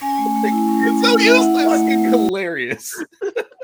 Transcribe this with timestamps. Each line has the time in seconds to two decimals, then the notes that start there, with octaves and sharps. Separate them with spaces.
0.01 C#4 G#5
0.18 A3
0.36 A3
0.52 E4
0.69 C#4
0.86 A3
1.04 A3
1.20 E4
1.26 E5
1.37 E4 F#5
1.54 E4
1.71 A3
1.88 A3
2.05 E4